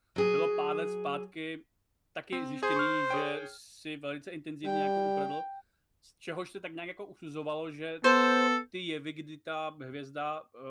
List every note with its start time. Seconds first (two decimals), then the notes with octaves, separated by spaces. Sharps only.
0.16 F#3 G#4
2.33 C4
2.63 G#4 C5 G#5
2.76 C#6 F6
3.10 G#4 C#5 G5
4.65 G3 G5
8.04 B3 A4 C5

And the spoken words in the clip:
bylo pár let zpátky taky zjištěný, že si velice intenzivně jako upradl, z čehož se tak nějak jako usuzovalo, že ty jevy, kdy ta hvězda uh,